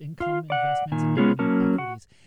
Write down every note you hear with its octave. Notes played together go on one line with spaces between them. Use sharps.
F4 F5
D5 F#5
A#2 D#3 G#5
G#3 B3 C#4 F4 G#4
F#3 A#3 C#4 A#4 A5
F#4 F#5